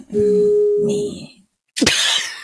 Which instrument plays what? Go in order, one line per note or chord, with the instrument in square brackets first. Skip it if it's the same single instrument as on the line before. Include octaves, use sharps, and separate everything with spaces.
[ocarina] G#4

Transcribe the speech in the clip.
me.